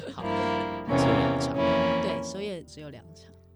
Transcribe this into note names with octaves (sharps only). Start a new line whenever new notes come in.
G2 F3 A#3 E4
E2 C3 E3 A#3 C#4
F2 E3 A#3 C#4 E4